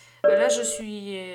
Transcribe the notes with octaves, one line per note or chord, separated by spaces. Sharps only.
A4 D5